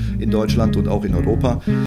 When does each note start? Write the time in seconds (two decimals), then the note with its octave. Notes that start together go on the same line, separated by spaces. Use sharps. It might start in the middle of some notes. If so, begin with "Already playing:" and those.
Already playing: A#1 A2
0.08 G3
0.28 G#3
0.48 F#1 F2 C#3 G#3
0.56 A3
0.63 G#3
1.08 F#1 E2 C#3
1.67 C3 G#3